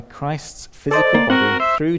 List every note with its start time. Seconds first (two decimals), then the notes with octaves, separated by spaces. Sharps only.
0.91 A4 C5 D5 D#5
1.15 A#3
1.30 C4 F#4 A#4 F#5
1.60 C5 E5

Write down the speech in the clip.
Christ's physical body through